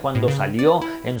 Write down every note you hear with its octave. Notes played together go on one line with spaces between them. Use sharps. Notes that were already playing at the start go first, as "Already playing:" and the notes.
A2
C#3
D5
E4